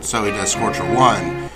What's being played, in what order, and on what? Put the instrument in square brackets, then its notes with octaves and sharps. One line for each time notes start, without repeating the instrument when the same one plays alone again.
[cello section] G4 D#5
C#3 F4